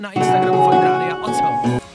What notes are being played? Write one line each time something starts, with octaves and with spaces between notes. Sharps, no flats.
C#3 F#3 F#4
F#4
G#4
F#4
C#4
B2